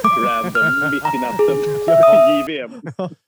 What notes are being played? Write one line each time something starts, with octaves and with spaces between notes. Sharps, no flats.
D6
F6
A#5
G#4
E5
D#6